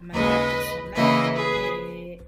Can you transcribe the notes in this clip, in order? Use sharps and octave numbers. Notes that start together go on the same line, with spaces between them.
D#2 C#3 G#3 B4 D#5
C#3 E3 A#3 E4 B4 D#5
G#4 B4